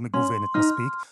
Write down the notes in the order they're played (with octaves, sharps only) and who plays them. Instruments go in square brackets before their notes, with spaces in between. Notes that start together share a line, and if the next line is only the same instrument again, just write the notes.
[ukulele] C#4 [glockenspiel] C6
[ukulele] D#4 [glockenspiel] F6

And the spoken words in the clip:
מגוונת מספיק,